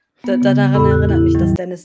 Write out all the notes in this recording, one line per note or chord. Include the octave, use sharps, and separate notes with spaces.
B3
C#3 B3
E2 A2 G4 A4 B5 E6
F#6
E4
A2 D#3 E3 F#3 G3